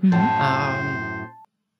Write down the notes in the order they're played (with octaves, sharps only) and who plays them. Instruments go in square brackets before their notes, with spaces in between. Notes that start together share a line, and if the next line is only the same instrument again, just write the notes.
[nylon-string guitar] F#2 A2 [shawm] C5 [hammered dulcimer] A5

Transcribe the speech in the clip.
Mhm. Ähm,